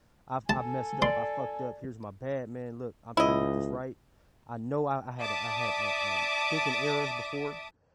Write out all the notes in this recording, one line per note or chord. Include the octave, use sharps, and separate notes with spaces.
A4 G#5 A5
D5 C6
C#2 E4 D#5
D5 E5 A5 D6 D#6